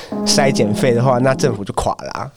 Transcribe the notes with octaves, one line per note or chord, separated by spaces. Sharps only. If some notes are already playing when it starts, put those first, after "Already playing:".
G#3
G3
F3
F3
G3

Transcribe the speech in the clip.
筛检费的话，那政府就垮了啊！